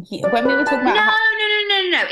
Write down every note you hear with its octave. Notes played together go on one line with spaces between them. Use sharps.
D5
B4
A5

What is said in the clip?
When we were talking about no, how- no, no, no, no.